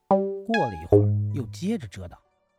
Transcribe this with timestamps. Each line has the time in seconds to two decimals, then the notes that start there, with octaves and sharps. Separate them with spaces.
0.11 G3
0.54 G#5
0.92 G#2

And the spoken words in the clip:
过了一会儿，又接着遮挡，